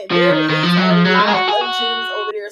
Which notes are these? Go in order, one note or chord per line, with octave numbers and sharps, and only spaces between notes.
F3
D#3
D#3
F3
F#3
F3
F#3
G#3
G#4
F#4
G#4
F#4